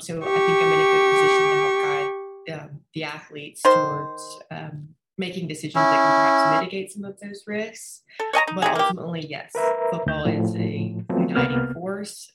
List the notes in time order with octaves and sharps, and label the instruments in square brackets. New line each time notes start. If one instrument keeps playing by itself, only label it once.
[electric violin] G4 C#6
[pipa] D#3 C5
[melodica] C#4 E4
[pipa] A4
C#5 D#5 G#5 A#5
D#4
C3 D#4 G#4
A#3 G4
[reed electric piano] A#4 B4 E5 A#5
D2 G6
A2 F3
F3 F#3 A3 B3 C4
C2 C3 A#3 B3 F6